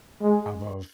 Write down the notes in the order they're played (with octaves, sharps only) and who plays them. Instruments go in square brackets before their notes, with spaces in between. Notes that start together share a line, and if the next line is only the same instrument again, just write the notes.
[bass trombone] G#3